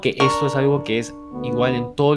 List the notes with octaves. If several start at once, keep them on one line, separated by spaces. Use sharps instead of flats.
D4 A#4 C#6
D2 B3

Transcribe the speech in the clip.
que esto es algo que es igual en todos